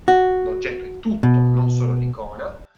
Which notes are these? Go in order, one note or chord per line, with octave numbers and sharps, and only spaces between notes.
F#4
B2